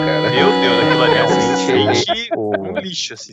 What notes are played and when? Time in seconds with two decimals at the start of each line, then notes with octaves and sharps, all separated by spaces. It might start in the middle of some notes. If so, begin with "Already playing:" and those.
Already playing: D#3 B4
0.36 F#3 C#4
0.82 D#3
1.29 F#3 C#4
1.75 G#2 G#4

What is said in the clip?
cara. Meu Deus, É, aquilo ali é, realmente, sente é, o- um lixo, assim.